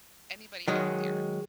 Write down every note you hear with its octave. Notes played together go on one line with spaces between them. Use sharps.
D#3 F#3 G#3